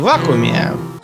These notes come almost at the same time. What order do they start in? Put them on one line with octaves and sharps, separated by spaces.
C3 E3 F3